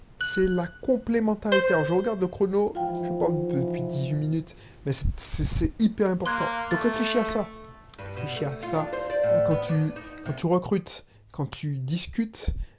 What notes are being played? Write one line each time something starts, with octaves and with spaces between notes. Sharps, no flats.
F#6
C5
G#2 E3 F3 F4 F5 G5
A#3 C6 F#6 G#6
A3 A6
G2
B2
A3
F4
D4
C5
D5
A2
B3
D4
D#4
C3